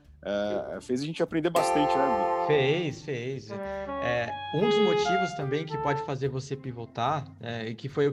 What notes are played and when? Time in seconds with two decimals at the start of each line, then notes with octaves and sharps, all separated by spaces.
1.56 F3 G4 A4 C6
3.51 G3
3.87 C#4
4.27 G#5
4.62 G#4
5.05 F5
5.38 G4
5.71 A4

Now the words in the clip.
É, fez a gente aprender bastante, né, Gu? Fez, fez. É, um dos motivos também que pode fazer você pivotar, é, e que foi o